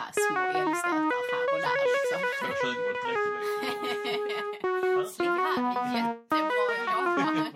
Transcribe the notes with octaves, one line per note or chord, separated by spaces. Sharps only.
G#4
F#4
F#4
D#4
F4
F4
D#4
B4
B4
C#5
B4
C#5
B4
C#5
B4
C#5
B4
C#5
B4
C#5
B4
B4
A#4
G#4
F#4
F#4
F4
F#4
B3
B3
A#3
D#4
B4
A#4
F#4
F4
C#4
D#4